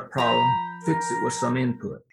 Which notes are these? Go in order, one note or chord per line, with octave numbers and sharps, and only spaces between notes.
F3 A#5 B5 G6
A#4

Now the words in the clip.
problem, fix it with some input.